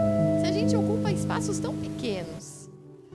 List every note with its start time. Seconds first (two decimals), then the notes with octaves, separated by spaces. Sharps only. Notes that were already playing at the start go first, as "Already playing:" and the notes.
Already playing: G#2 E5
0.18 D#3
0.61 G#2
1.05 D#3